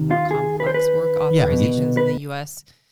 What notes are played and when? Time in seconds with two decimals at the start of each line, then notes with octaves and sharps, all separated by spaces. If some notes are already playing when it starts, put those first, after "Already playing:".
Already playing: D#2 D#3
0.11 F4
0.31 G#4
0.60 B4
0.67 C5
0.74 B4
1.48 C2 B2
1.97 B4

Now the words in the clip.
more complex work authorizations yeah, in the US.